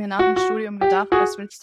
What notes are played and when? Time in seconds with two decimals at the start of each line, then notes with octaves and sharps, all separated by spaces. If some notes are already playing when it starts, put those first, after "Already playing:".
0.19 F#4
0.36 F#4
0.81 G4
1.12 F#4 G#4